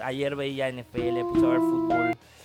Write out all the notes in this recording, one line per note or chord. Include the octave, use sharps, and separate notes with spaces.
F4
E4
F5